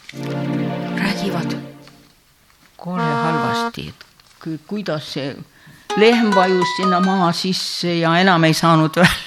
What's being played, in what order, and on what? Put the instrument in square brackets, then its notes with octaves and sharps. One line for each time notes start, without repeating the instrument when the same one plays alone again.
[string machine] C#3 F3 A#3 D4
[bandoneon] A#3
[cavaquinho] G#4
F#5
B4
B4
B5
D#5
G5